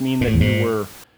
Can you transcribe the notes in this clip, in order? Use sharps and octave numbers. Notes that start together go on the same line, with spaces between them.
A#2
A2
E2
G#2